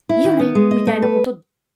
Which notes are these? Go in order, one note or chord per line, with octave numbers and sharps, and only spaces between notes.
E4
D#3
B3
G#3
D#5
A3
B4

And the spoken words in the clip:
いいよね。みたいなこと